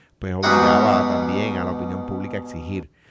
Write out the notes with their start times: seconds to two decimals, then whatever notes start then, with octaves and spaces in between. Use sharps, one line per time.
0.43 G#2 B2 G3 D#4 F#4 D#6